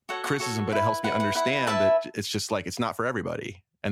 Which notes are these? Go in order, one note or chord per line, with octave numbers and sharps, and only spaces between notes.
F#4 A4 C#5 F#5
F#5
F#4 A4 C#5
E4 B4
E4 B4 F#5
F#5
E4 B4 F#5
E4 B4 E5 A5